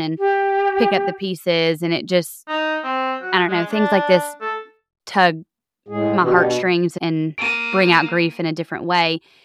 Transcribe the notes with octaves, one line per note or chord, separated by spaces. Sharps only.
G4
D#4
C4
F#4
G#3
D4
A4
A2 G#3 G#4
B2 D4 G4
A#3 D7 D#7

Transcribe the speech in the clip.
and pick up the pieces, and it just I don't know, things like this tug my heartstrings and bring out grief in a different way,